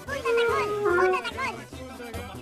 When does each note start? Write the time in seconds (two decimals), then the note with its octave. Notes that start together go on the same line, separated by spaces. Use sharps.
0.24 A#4
0.48 G#4
0.73 G#4
0.86 F4
0.98 F#4